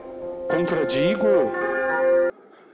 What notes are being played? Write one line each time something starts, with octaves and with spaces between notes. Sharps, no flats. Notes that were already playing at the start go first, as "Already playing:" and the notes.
Already playing: C4 F4
F3
C4 F4
F3
F3
F4 G4
F4
C4 G4
F3 A#4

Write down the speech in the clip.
contradigo.